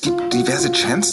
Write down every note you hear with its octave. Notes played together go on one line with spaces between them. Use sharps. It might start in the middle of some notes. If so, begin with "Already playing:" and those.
F4
F#4
F4